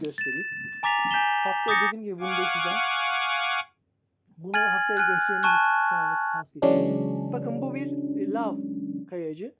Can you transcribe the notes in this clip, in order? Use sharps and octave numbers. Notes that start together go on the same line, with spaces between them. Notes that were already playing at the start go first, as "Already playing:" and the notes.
A6 E7
G#5 A#5 D6 A6 B6 F7
G#5 G6 B6 E7 G7
D6 D#6 G6 A6 A#6 C#7
F5 F#5 G#5 C#6 D6
G#5 F6 G#6 A6 F#7
G#5 F6 F#6
G#5 A5 C#6 F#6
C#3 E3 F#3 G#3 C#4 D4